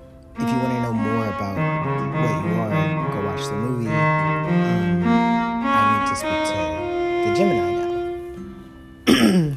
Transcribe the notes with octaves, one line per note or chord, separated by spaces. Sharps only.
A#3
C#4
D#3
C#3
D#3
F3
D#3
C#3
D#3
F3
A#3
C#4
D#4
F4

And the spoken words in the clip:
if you want to know more about what you are, go watch the movie. Um, I need to speak to the Gemini now.